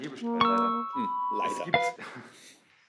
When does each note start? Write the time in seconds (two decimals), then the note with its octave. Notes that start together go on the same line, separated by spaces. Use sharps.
0.20 A#3
0.41 C#6 E6
0.93 B5
1.74 B4 F5